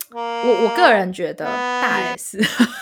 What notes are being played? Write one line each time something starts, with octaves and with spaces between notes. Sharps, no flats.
A#3
B3